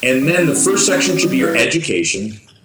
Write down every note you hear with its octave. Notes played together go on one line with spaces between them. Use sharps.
F#3
C#4 E4
B3
D4 G4
C#4
F#4 C#5
F#3
A3 E4 B4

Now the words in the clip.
And then the first section should be your education.